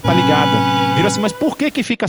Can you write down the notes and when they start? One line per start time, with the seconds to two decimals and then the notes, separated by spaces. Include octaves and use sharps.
0.04 A2 C3 F#3 C#4 B4